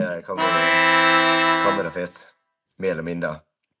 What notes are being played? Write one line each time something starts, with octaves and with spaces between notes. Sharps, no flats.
E3 C4 E4